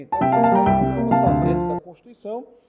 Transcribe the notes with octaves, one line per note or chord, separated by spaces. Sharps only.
A5
C3 E5 G5
F5 A5
A#3
F5 A5
G3 G5 A#5
C2 E5 G5
C3
A#3
C3 F5 A5
D2
F3